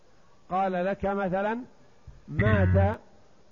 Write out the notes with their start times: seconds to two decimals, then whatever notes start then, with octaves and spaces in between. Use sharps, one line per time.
2.39 G#2
2.46 G2
2.52 F#2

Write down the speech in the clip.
قال لك مثلا مات